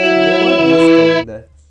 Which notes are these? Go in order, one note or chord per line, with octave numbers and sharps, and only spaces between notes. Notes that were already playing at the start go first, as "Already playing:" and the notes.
Already playing: F#3 E4
E3